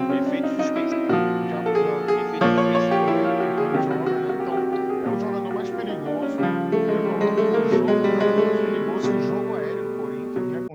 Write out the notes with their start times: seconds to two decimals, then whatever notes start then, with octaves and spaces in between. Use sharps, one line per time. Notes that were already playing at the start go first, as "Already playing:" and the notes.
Already playing: C#3 F#3 C4
0.10 C#4
0.26 D4
0.43 D#4
0.59 D#4
0.76 E4
0.92 E4
1.09 A#2 F3 F#4
1.66 A4
1.75 G#4
2.08 G#4
2.41 A#2 F3 C#5
2.58 C#5
2.75 C#5
2.91 G4
3.08 E4
3.24 F4
3.40 F#4
3.57 G#4
3.74 C3 D#3 F#3 G4
3.91 F#4
4.06 F#4
4.29 F#4
4.40 G4
4.52 G4
4.57 F#4
4.73 G4
4.89 G#4
5.06 A#2 G3
5.28 G4
5.51 F#4
5.72 F4
5.89 D#4
6.06 D4
6.22 C#4
6.38 C#3 G3
6.43 F3
6.72 A3
6.88 G#3
7.05 G3
7.21 G#3
7.38 A3
7.54 A#3
7.71 B2 F#3 A3
7.88 G#3
8.04 G3
8.20 G#3
8.38 A3
9.03 B2 G3
10.36 B2 F#3